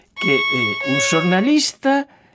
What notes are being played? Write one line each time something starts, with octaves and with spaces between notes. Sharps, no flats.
C#6
C#5